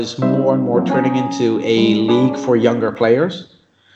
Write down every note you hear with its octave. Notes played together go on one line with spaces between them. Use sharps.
G3 C4 D#4 C5 E5
F3 F#3 A#3 C4
C#4 G#5 A#5 D#6
G3 G#3
D4 G#4 B5
C#4